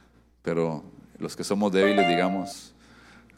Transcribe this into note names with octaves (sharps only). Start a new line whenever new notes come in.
D5
F5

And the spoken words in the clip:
Pero los que somos débiles, digamos,